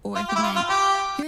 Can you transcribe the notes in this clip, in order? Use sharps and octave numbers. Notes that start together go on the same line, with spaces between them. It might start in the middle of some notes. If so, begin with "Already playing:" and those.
F4
G4
E4
F4
F4
G4